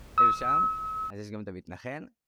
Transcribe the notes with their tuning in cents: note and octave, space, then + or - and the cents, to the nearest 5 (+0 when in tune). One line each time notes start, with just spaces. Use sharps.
E6 -40